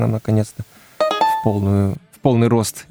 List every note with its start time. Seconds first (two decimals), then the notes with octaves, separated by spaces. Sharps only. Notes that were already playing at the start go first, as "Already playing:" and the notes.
1.00 D#5
1.11 G#4
1.21 A5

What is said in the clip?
нам наконец-то в, полную, в полный рост.